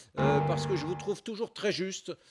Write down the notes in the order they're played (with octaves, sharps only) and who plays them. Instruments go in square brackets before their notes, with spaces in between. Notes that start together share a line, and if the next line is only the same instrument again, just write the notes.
[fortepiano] D2 G2 A#3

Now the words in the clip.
euh, parce que je vous trouve toujours très juste